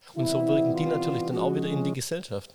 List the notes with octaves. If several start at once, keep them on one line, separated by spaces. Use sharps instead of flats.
C3 E3 G3 B3 E4
F4
F3 G#3 C#4 F#4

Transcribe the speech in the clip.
Und so wirken die natürlich dann auch wieder in die Gesellschaft.